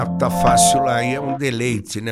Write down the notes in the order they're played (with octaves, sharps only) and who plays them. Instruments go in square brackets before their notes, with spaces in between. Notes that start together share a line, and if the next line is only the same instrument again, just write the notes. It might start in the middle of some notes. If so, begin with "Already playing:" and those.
Already playing: [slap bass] F2 [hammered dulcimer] D3 F3 A3 C4
[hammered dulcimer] D3 F3 A3 C4
E3 A#3 E4